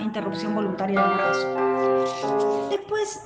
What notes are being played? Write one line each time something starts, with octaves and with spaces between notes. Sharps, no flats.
E3
G3 G4 F5
C3
C4 G4 A5
C#3 G#3 A3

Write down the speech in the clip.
interrupción voluntaria del embarazo. Después,